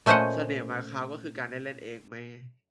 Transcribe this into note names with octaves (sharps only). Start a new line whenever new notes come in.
A#2 A3 C#4 C5 D#5 F#5